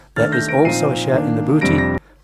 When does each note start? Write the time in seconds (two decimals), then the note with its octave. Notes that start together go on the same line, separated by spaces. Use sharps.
0.17 D#3 A3 D4 F6 A6
0.32 G6 A#6
0.48 A#6 D7
0.65 A#2 F3 C4 D#4 C7 D#7
1.14 D#3 A#3 D4
1.61 F2 C3 G3 D4 A#6 D7
1.78 A#6